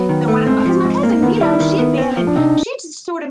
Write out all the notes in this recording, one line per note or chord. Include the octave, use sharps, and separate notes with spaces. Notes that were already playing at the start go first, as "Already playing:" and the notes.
Already playing: F#3 B3
D#3
A3
G#2 C4
F3
G#2
A#3
D#3 B3
G3 E4
D#3
B3
C4
F3
D4
C3 D#4